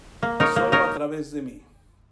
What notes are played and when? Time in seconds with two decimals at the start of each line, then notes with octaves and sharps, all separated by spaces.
0.23 A#3
0.40 D#4 A#4 C#5
0.56 A#3
0.72 D#4 A#4 C#5